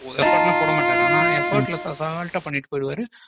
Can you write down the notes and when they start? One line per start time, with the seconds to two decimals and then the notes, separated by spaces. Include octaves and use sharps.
0.22 D#4 F4 A5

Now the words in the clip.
எஃபர்ட் எல்லாம் போட மாட்டாரு. ஆனா எஃபர்ட்லெஸ் அசால்ட்டா பண்ணிட்டு போயிடுவாரு.